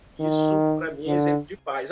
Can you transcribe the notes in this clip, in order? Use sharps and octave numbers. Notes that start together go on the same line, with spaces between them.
D#3
D3